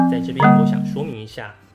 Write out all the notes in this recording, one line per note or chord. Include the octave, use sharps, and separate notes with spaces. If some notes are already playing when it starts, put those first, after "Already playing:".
Already playing: F3 C4
D3 G3 A#3